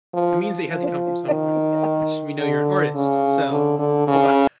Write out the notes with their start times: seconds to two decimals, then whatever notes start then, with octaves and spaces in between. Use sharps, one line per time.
0.13 F3
0.70 F3
1.26 D#3
2.38 D3
2.95 C#3
3.51 D3
3.79 D3
4.07 C#3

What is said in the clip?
it means they had to come from somewhere, Yes. which we know you're an artist. So, oh,